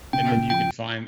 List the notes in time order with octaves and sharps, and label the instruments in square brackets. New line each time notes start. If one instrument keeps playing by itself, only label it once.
[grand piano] C#3 [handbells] G5
[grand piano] F3 [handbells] G5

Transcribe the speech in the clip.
and then you can find.